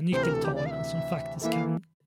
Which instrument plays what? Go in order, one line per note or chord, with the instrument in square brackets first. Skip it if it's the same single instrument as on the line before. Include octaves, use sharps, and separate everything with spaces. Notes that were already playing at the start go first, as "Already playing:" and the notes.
[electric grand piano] D2 C3 E3 [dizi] C5
[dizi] A#4
A4
G4
D5
F5
E5
[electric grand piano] E3 A#3 E4 A4 [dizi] E5
[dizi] F5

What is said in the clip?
nyckeltalen som faktiskt kan